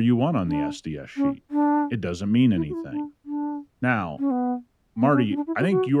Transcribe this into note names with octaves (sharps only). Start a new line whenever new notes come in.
D4
C#4
D4
E4
F#4
E4
D4
D4
C#4
B3
B3
C#4
C#4
D4
E4
F#4
F#4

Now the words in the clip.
you want on the SDS sheet. It doesn't mean anything. Now, Marty, I think you